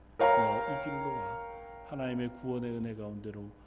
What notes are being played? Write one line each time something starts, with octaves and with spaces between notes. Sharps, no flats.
A#4 C#5 F5 G5 A#5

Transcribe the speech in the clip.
너 이 길로 와 하나님의 구원의 은혜 가운데로